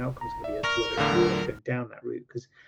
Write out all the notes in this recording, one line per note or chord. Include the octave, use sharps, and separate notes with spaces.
A#5
D5 E5
A#4 C#6 F6 A#6
E2 A2 D3 F5 D6
F#3 F4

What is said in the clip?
outcome is going to be as to whether it's worth going down that route because